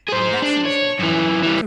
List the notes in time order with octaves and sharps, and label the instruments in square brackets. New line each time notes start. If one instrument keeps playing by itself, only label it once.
[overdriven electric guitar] G#4 C5
D4
C#5
F#2 E3
E3 G3